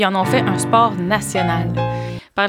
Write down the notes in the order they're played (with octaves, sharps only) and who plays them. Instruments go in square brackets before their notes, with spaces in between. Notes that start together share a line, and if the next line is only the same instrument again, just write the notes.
[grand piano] G2 D3 F3 [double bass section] B2
[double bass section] C#2
[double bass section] A#1 F3 [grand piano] F5 F#5 G#5
[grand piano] C5 G#5